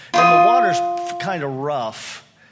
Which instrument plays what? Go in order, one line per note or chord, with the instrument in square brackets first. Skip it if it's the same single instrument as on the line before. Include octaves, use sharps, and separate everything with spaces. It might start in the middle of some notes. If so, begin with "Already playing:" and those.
[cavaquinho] F4 C6 D#6